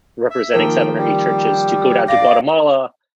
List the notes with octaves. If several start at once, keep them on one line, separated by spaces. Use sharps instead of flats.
E5
D#3 F3 A#3 G5
G3
D5 F5 A#6 D7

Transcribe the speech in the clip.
representing seven or eight churches, to go down to Guatemala